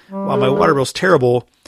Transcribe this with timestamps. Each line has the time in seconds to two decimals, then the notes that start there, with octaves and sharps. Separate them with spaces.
0.11 G3
0.34 G#4
0.56 G#4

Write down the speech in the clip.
while my water bill's terrible,